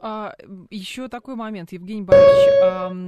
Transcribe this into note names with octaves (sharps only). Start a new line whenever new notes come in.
C#5